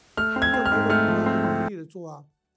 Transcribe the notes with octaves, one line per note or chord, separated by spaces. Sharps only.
A3 F6
C4
G#6
C4
F6
G#2
A3 F6
F3
C4
C4